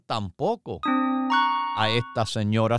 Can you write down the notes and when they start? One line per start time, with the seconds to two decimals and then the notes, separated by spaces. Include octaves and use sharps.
0.83 C4 D4 D#6
1.30 A#5 C#6 F#6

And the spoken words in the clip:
tampoco a esta señora